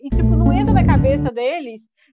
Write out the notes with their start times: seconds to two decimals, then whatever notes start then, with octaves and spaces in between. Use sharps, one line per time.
0.12 A#1 A3
0.46 C#4
0.65 G#1 C#2 F#2 A#2
0.96 D3